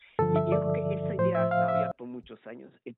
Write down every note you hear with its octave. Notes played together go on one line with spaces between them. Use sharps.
G2 D3 F3 A4
E5
D5
A2 F3 C5
E5
F5
E5